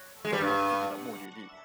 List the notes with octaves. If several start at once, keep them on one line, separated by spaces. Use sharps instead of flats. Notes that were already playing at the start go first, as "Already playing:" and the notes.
G#3
G3
G2